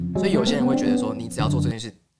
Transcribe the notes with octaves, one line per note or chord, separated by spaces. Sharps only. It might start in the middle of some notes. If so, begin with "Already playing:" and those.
Already playing: F2 C#3
F#3 G#3
G3 A3
A#3 C4
B3 C#4
C4 D4
B3 C#4
F#2 D3